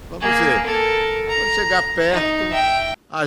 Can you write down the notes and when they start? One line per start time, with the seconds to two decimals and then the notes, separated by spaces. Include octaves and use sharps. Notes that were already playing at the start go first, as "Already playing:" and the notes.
0.20 A#3 G#4
0.65 A4 A#4
1.29 A#5
2.11 D#4
2.50 E5 G5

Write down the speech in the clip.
Vamos ver. Quando chegar perto, a